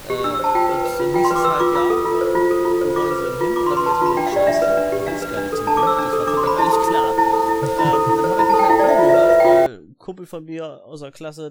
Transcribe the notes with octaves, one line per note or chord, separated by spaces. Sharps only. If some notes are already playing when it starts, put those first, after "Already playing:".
G4
D4 E6
E6
C5 A5
F4 G5
B4
B4
F4
F4 G5
C6
B4
D6
B4 E6
F4 D6
F4 E6
A4
F4
C5
F4
A4
F4
C5
F4 D6
B4
B4
F4
F4 D6
C6
B4
C6
B4 A5
F4 B5
D4 G5
F5
G4 D5
D4 E5
B4
D4
G4
D4 F5
B4
D4
A4
D4 A5
D6
C5 E6
D4
A4
D4 D6
C6
C5 B5
E4 A5
A4
E4
C5
E4 A5
A4
E4
C5
E4 B5
A4
E4
C5
E4 B5
A5
A4
G5
E4 F5
D5
C5 E5
F4
E5
B4
B4 E5
G5
F4 E5